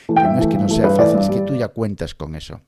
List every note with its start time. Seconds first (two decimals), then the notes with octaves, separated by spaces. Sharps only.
0.09 E3 A3
0.16 G5
0.24 G2 E5
0.39 E3 A3
0.53 G2
0.68 E3 A3
0.83 G2 B4
0.99 E3 A3 D5
1.14 G2
1.29 G3